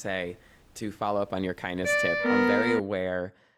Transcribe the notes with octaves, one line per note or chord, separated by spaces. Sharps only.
D5
B3 A#4